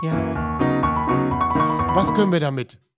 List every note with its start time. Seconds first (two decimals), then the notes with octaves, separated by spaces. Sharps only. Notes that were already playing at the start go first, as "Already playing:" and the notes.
Already playing: C#6
0.11 F#2 E3 A#3
0.35 D#2
0.59 C#3 F#3 B3 D#4
0.83 D#2 C#6
0.96 B5
1.07 C#3 F#3 B3 D#4 C#6
1.31 E2 B5
1.41 C#6
1.50 B5
1.55 D#3 A#3 C#6
1.69 B5
1.79 E2 C#6
1.89 B5
1.98 C#6
2.03 D#3 A#3 B5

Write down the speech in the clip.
Ja. Und was können wir damit